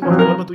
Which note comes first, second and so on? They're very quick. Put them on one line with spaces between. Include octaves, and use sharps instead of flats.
C#4 F3 F#3 C4 A#4